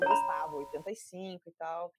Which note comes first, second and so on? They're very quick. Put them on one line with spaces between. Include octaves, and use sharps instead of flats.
C#5 A#5 B5